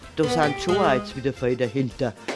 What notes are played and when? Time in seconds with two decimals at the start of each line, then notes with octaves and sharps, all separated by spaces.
0.23 B3
0.43 G4
0.69 G#3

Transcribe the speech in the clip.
da sind schon auch jetzt wieder viel dahinter.